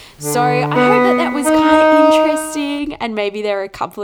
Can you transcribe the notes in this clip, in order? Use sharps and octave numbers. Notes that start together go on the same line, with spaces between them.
D3
B3
D#4